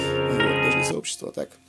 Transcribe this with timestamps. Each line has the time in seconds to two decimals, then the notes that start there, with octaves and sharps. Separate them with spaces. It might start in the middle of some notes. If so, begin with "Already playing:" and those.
Already playing: F2 C#3 F3 A#4
0.40 A#4
0.46 G#4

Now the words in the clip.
вот, даже не сообщество, а так,